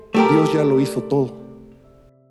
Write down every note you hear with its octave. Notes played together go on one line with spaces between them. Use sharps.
A3 G4 A#4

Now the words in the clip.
Dios ya lo hizo todo.